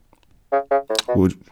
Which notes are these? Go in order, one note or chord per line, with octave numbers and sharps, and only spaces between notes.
C#3
C#3
A2
B2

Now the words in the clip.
who